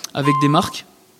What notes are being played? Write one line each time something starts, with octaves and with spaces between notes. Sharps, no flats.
A#5 C6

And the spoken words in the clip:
avec des marques.